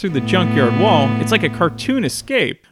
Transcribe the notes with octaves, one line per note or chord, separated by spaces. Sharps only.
A2 B3